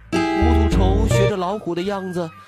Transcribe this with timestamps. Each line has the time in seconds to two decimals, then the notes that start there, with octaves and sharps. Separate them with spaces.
0.12 E4 G4 G#4
0.42 D#2
0.72 A1 F#2
1.11 B2 A#4 D5